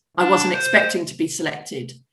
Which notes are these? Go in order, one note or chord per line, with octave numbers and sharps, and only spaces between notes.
D4
C5